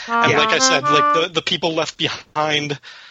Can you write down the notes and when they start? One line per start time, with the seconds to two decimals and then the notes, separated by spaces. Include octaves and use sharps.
0.10 A#3
0.35 A3
0.58 C4
0.83 D4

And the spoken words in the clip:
and Yeah. like I said, like the the people left behind.